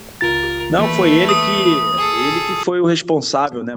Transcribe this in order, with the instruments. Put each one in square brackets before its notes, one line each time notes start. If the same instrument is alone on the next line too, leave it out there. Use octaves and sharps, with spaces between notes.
[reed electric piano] C#2 F4 A6 [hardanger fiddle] A#4
[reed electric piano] E3 A#3 [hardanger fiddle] A3 B4
[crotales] D#6
[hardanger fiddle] G#4 A4